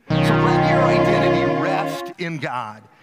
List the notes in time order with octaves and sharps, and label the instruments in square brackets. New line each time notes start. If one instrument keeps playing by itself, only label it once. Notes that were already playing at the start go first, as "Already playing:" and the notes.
[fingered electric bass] B1 [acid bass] D#3 [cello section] C#4 F4